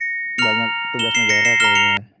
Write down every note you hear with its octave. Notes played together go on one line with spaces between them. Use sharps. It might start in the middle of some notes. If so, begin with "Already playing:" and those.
Already playing: A#6 C#7
A#5 F6 C#7 F7
E7 G7
C7 E7
A#6 C#7
C7 E7
A#5 F6 E7 G7
C#7 F7